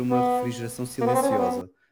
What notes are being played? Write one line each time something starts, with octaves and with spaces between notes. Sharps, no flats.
B3
A#3
B3
C4
C#4
C4
B3